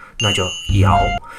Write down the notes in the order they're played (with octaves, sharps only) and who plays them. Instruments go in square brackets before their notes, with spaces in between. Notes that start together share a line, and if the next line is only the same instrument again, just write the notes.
[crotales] F7 F#7
[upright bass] G2
[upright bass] E1 [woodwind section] F5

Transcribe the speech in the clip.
那叫谣。